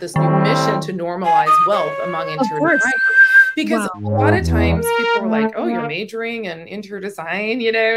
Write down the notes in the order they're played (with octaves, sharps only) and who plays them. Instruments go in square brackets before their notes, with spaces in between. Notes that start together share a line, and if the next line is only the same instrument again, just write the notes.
[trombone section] A2 G3 C4 [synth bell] D#3
[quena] G#5
D#6
C#5
A5
G6
[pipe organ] G#2
E2
A#4
A3
A#3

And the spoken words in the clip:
this new mission to normalize wealth among interior designers. Because wow. a lot of times people are like, oh, you're majoring in interior design, you know,